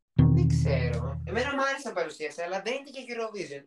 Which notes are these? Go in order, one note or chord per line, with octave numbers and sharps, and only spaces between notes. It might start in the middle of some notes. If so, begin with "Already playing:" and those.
E2 B2 D#3 C4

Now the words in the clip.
δεν ξέρω. Εμένα μου άρεσε να παρουσίασε, αλλά δεν ήταν και Eurovision.